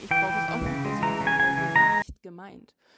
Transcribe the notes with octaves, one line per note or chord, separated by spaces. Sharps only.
E3 G5
E3
E3
C#3
G#3
E3 A#5
C#3
G#5
C#3 G#5
E3
G#3 A#5